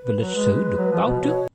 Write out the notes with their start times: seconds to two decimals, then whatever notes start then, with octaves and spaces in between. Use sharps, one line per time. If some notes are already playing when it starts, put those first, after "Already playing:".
Already playing: B4
0.21 F#3
0.35 G#3
0.78 F#3
0.92 F3
1.07 B2
1.20 B2 C#5